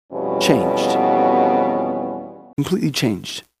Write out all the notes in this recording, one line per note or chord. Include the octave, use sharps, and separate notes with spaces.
F2 B2 E3 G3 B3 C#4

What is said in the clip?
changed? Completely changed,